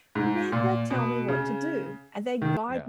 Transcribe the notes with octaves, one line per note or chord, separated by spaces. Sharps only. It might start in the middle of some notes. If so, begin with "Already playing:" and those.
G#2
A#2
B2
C#3
D#3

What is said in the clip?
never tell me what to do, and they guide Yeah.